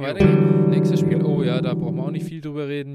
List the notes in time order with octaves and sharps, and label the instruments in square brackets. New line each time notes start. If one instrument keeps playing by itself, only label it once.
[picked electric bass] D3 E3 F#3 G3